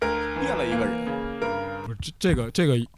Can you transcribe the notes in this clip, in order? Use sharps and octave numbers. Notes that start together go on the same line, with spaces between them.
D2 A#4
E3
A#3
C#3
G2 A#4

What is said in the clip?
变了一个人。不是这这个这个